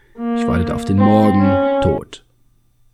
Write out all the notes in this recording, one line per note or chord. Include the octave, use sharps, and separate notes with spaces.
A#3
C4
C#4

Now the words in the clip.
ich wartete auf den Morgen, tot.